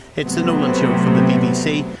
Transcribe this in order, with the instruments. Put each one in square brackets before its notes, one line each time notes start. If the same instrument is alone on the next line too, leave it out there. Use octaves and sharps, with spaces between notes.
[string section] C3 F#3 A3 B3 C4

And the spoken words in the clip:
It's the Nolan Show from the BBC.